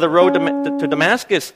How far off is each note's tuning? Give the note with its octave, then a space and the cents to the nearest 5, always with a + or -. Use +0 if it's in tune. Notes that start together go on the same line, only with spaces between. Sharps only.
C#4 +25